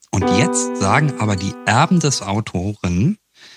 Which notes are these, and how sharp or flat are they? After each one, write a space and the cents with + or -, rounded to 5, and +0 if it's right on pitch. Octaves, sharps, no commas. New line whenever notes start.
B3 +0 G4 +0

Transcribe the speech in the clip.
Und jetzt sagen aber die Erben des Autoren